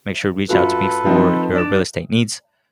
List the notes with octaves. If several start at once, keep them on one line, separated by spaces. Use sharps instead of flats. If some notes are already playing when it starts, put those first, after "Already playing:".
F#2 F4 F#4 A4 B4
F3 C4 D#4
D4 D5 E7